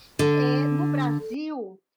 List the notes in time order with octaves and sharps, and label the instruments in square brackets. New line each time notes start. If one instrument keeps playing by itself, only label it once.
[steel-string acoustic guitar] D3